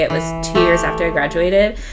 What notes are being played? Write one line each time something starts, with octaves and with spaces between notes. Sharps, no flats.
E3
A3 G4